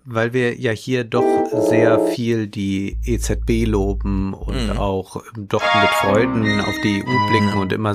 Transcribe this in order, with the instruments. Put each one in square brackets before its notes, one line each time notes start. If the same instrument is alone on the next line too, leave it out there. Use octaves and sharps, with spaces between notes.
[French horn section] A3 B3 D#4 E4 G4
F3 D#4 E4 G#4 A4 C#5
[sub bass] A1
G#1
[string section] D#5 F5 G#5 A#5 C#6
C2 C3
D#4 A#6 C7
G#2 B5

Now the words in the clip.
weil wir ja hier doch sehr viel die EZB loben und mhm. auch doch mit Freuden auf die EU blicken ja. und immer